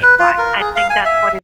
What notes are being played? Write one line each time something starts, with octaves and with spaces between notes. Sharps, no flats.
B4
F4
A#4
G#4
F5
G#5
E5